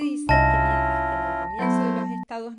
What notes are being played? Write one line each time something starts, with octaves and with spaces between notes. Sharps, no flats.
D4
C2 C#4 E4 F4 D#5 A5 A#6
F#3 A3 B3 E4 C5